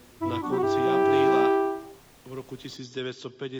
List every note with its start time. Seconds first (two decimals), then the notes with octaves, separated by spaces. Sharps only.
0.20 G2 E4
0.31 E4
0.41 F#3 B3 D4 F#4
0.51 E4 G4
0.58 F#4
0.62 G2 E4 G4
0.83 F#3 B3
1.03 G2
1.24 F#3 B3